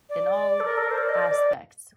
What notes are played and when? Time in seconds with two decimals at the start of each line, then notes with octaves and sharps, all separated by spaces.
0.10 D5
0.32 D5
0.60 A4
0.65 A#4
0.77 A4
0.84 A#4
0.91 C5
0.98 D5
1.09 D#5
1.14 D5
1.31 D5